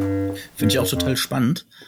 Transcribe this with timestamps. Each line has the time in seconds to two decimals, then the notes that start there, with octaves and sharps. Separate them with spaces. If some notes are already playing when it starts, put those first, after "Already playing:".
Already playing: G2
0.61 G2
0.75 F#2
0.91 F2